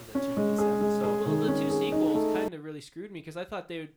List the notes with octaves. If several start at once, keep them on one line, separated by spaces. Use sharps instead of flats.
C#4
G#3
G#4
G#3
G#4
D#3
C#4
G#4
D#4
A3